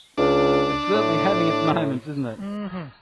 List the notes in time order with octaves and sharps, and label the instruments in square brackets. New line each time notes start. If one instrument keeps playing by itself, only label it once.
[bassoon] C#2 [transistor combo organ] D4
[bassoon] A2